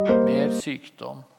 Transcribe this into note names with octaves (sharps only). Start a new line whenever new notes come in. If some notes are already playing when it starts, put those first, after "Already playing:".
Already playing: G3 D#5
A#3 C5